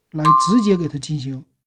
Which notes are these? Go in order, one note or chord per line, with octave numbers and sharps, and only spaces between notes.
C6 D6